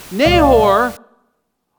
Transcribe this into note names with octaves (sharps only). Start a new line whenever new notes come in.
C2 A#2 G3 D5 F5